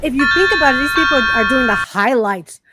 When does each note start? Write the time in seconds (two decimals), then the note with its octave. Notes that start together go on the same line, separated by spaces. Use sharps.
0.19 C#6 F6 A6
0.31 G6
0.42 A6
0.96 C#6 F6 G6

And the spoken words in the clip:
if you think about it, these people are doing the highlights